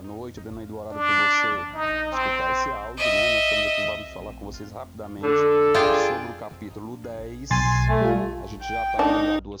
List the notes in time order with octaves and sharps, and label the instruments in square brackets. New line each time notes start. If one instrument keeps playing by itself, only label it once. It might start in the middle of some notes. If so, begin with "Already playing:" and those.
[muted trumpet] D4
D#4
C4
[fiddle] D#5 E5
[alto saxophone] D3 [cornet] A4
[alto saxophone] D4 [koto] F4 G#4 G5
[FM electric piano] B1 C6 A6 [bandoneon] G#5
[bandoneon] A3
[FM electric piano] G3 F4
[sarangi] G5
[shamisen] D4 [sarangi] D#4